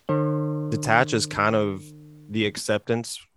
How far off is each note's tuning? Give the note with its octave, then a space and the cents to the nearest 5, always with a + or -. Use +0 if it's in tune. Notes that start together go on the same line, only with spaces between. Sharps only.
D3 +45 C5 +40